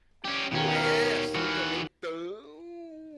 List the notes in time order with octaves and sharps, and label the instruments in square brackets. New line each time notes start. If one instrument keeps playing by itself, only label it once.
[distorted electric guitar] C#4 G4 [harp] D4
[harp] D#2 B3 A#5 [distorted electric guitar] B2 C#4
[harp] A#4 F6 F#6
[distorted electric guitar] E3 F#4 [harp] F6